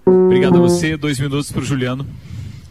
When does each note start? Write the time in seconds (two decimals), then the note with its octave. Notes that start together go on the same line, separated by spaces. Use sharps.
0.07 F#3
0.44 F#3
0.51 F3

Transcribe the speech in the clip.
Obrigado a você. Dois minutos para o Juliano.